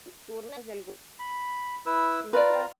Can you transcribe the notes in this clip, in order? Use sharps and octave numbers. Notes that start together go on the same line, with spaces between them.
B5
E4 B4 E6
F4 B4 D5 A#5